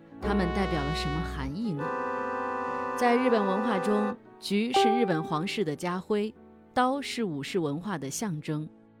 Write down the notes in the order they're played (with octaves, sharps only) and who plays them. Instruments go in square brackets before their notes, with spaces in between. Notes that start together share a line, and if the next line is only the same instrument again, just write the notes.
[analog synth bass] B1 [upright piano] G#3 A4 [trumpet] F#4
[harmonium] B3 C4 G4 B4 C5 A5
[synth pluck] G4 G5